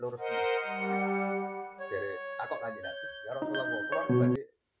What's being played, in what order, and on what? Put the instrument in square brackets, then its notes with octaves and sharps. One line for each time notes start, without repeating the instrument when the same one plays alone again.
[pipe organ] A#4 C5 D#5 [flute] F#5
[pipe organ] G3
[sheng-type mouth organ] C#5
G6
[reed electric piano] D#4
G6
C#5
B2